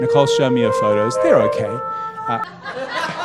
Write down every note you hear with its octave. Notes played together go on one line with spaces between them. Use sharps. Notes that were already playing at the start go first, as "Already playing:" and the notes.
Already playing: A#4
C5
A4
C5 D#5
A#4 D5
C5
A#4
A4